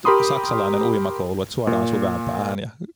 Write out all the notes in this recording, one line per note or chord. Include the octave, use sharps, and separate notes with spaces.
G4 A#4 B5 C6 D#6
A#2